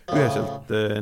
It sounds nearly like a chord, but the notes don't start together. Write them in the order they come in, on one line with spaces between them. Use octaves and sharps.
F3 A2 C#3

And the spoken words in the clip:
üheselt äh,